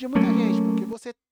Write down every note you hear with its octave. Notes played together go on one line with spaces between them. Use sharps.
F#3 A3 A#3 C#4